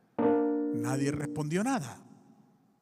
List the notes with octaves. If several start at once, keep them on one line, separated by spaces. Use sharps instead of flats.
A#3 D4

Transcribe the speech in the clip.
Nadie respondió nada.